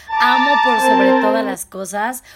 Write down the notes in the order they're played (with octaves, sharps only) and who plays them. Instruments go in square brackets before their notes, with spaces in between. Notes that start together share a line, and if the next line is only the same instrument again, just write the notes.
[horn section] A5 [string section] A#5 D6 A6
[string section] C4 A#4 C5